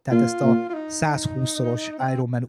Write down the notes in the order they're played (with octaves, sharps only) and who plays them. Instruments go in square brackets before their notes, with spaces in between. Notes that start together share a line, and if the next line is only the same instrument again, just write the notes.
[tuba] A#2 [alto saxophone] F4
[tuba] A#2
[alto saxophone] F4
D#4
C4